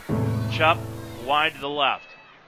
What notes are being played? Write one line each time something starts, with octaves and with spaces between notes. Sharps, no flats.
E2 A2 C3 G#3 A3